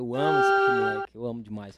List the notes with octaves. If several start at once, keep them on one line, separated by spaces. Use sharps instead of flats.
G4 F6